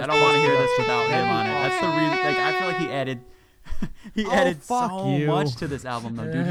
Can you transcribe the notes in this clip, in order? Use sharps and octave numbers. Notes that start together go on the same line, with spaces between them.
A4
B4
A4
G4
F#4
E4
F#4